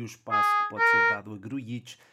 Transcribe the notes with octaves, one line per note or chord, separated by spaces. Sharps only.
G#4
A#4